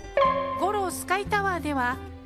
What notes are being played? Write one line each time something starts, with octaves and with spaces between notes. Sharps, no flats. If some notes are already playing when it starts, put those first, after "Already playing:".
C#5 C6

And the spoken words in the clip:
五郎スカイタワーでは